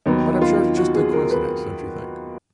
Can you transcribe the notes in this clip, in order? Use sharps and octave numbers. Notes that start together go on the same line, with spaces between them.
D#2 D#3 F#3 B3 D#4
F4
F#4
G#4
A#4
B4